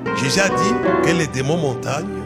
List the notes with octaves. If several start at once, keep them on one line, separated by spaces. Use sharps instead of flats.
A#4 C5
B3 F#4
B4
E3 F#3 F4